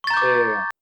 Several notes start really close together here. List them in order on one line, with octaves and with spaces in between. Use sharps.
C#6 A6 A#5 G6 D6